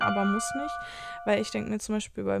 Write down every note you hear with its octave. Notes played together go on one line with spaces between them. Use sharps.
F5 D6 F#6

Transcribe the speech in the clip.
aber muss nicht, weil ich denke mir zum Beispiel bei